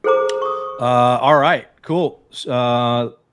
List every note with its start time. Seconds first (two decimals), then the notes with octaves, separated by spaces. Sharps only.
0.04 G#4 A4 C5 A#5 D6
0.42 C#6 D#6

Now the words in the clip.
Uh, all right, cool. Uh,